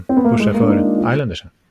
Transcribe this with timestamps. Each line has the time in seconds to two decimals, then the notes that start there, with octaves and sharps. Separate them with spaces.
0.09 C4
0.17 B3
0.24 A#3
0.33 A3
0.40 G#3
0.54 A#3
0.62 D4
0.70 D#4
0.84 F4
0.98 F4